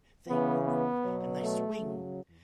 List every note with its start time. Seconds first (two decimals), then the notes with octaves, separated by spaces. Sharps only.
0.28 C#3 E3 B3
0.65 B3
1.03 B2 F#3
1.41 A3
1.78 C#3 F#3